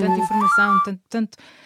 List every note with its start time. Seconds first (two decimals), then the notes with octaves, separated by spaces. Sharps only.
0.07 A5
0.19 A5
0.30 A5
0.41 D6
0.52 F6
0.67 D6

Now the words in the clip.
tanta informação, tanto, tanto